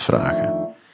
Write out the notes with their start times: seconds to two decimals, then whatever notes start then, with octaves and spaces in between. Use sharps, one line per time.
0.12 F2 D#3 G3 A3 D4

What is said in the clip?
vragen,